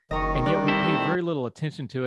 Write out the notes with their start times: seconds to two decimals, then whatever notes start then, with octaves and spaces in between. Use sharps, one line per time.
0.11 F#1 D#3 D#5 A#5 C#6
0.46 G3 A#4 D5 F#6
0.68 C4 E4 A4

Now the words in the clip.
And yet we pay very little attention to it.